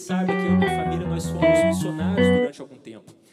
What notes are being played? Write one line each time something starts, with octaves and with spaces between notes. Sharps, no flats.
F#3
F#3 G4
F#2
G4
E2 F#4
E2
E2
E2
D#3 E4
F#2
D#3
F#2
F#2 B3